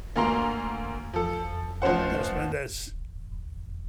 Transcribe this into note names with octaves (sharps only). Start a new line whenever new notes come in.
D2 A#3 A#5 C6
F3 A4
F1 F3 C#4 C5 F#5